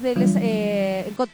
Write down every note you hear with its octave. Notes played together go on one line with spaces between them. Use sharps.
D3 E3 F#3 G3 D4 F4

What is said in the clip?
de, les, eh,